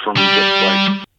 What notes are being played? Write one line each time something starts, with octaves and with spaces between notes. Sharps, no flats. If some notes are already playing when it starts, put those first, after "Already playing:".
G3